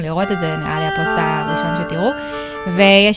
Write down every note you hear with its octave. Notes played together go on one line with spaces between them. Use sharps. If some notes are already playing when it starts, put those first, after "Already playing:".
G4 F5
F6
G4
G6
A3 F6
F6
D4 G6
F6
D4 G6
F6
A4 D6
D6
D4